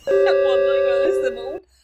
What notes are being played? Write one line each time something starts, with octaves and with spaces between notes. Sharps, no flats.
G4 C5 C#5